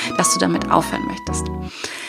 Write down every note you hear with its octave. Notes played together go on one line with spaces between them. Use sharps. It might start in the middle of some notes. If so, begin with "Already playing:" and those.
Already playing: B2 A#3 E4
D#6
C#6
B1 B2 G#3 C#4 E4
A#5
B5
D#2 D#3 F#3 A#3 C#4